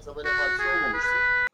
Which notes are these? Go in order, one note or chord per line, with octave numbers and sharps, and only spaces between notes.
F#4
G#4
B4